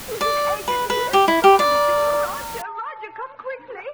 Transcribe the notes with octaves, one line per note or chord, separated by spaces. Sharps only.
D5
B4
B4
G4
E4
G4
D5